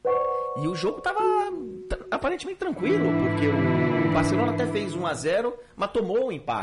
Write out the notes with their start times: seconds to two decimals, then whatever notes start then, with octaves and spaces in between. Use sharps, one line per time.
0.05 B4 C5 D5 F#5 C#6
1.20 F#4
2.75 G#2 D3 E3 D4 E4